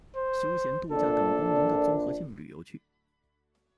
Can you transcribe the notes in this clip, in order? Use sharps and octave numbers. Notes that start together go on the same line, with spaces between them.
C5
A#1 A#2 D4 A4